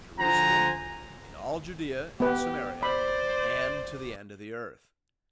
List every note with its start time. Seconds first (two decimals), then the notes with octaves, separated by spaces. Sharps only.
0.19 D3 F3 C5 F#5 G#5 A#5
2.20 B3 G4 B4
2.83 C5 D5 B5